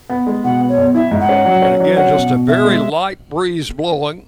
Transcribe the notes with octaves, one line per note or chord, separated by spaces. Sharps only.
B3
G#3
B2 F#5
B3
C#5
B1
E4 E5
G#2
F#5
C#4
F#3
C#4
F#3
C#4 F#5
B2
B2
B2 E5
G#3